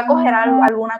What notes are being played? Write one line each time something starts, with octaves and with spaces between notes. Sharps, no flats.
B3
C4